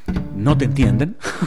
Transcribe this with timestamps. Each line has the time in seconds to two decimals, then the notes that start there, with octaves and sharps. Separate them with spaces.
0.08 E3
0.16 D3
0.50 C#3
0.82 B2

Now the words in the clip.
no te entienden.